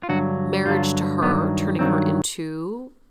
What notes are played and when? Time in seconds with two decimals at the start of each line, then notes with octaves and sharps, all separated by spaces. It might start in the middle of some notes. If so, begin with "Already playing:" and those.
0.03 F4
0.09 G2 D3 F#3 F#4
0.65 G2 D3 F#3 F4
1.22 G2 D#3 F#3 B3
1.79 G2 D#3 F#3 C4